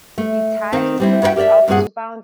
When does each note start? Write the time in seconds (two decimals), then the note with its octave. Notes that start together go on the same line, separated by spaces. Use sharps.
0.18 A3
0.72 D#3 C4 D#4
1.00 G3 C4 E4
1.22 F#4 A#4 B4 E5 G5
1.36 G4 A#4 C5 D5 E5
1.68 G2 A#2 G#3 C4 G#4 F#5